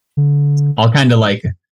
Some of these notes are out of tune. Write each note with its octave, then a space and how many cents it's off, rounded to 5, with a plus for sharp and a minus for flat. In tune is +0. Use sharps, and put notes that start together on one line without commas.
D3 -30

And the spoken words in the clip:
I'll kind of like